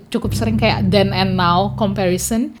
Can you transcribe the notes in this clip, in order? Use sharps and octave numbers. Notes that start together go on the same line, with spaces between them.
C2 G#2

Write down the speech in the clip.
cukup sering kayak then and now comparison.